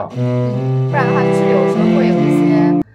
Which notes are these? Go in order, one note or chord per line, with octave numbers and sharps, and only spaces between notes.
B2
C3
E3 G3
F3 A3
D3 F3